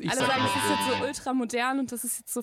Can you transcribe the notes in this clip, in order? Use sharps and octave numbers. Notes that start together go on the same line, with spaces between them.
B3
C4
A2
G3
G2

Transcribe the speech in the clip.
Ich alle sag sagen, das ist jetzt so ultra modern und das ist jetzt so